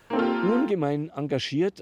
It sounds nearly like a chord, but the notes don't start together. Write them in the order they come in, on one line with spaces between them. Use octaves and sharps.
A#3 C4 A4 F4 G4